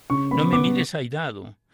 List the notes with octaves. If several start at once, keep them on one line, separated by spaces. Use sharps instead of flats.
C#3 C#6
B3 B5
B3 D6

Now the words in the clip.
No me mires airado.